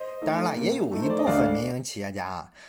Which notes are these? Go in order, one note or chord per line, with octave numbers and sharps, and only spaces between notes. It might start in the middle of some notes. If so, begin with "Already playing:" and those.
Already playing: C5 D#5
A3 D#4
A#2
A3 D#4
C5
D5
D#5
D2 D5 F5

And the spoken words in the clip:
当然了，也有一部分民营企业家啊，